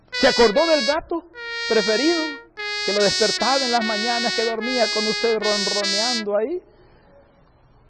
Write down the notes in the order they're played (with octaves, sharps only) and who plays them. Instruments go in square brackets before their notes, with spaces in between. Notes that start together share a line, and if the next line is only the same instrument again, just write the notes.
[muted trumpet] B4
C#5
A#4
G#4
F#4
E4
F#4
G#4
F#4
E4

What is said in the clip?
¿Se acordó del gato preferido que lo despertaba en las mañanas, que dormía con usted ronroneando ahí?